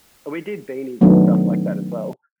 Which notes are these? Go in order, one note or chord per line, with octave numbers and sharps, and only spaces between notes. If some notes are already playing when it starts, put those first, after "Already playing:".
D#3 F#3 A3 B3 D4 D#4